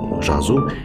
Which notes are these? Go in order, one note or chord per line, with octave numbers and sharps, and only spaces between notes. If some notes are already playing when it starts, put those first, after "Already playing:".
Already playing: F1 A5
F2 D3 G3
E1 A#5
D2 D3
D6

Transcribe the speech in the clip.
жазу